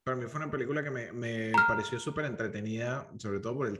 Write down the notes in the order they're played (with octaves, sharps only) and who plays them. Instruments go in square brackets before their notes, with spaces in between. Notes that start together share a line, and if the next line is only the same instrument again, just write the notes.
[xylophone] A#5 F6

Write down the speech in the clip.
Para mí fue una película que me, me pareció súper entretenida, sobre todo por el